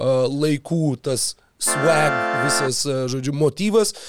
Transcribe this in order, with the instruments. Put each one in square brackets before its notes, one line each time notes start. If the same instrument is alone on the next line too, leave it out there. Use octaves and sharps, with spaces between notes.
[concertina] A3 C4 F4 D5 F5 A5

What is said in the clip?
laikų tas swag, visas, žodžiu, motyvas,